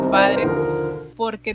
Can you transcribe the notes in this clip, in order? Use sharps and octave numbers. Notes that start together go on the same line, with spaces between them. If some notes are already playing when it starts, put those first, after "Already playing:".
Already playing: C2 C3 D#3 G3 C4
D5
A#4
C5
D#2 D3 F3 A#4
A#4